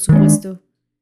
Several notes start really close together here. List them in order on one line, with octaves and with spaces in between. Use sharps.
D#3 G#3 C#4 D4